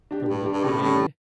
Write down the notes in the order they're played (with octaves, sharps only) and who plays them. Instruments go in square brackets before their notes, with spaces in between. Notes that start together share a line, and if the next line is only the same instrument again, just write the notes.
[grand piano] D4 G4
[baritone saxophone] G2 [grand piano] G3
[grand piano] D4 G4
[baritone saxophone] G2
[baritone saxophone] A2 [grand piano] C#3
[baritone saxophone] A2 [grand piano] G3 C#4